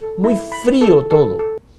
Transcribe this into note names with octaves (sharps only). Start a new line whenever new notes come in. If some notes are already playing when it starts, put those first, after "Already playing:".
Already playing: A4
E4
B5
A4
A4
A4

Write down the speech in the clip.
muy frío todo.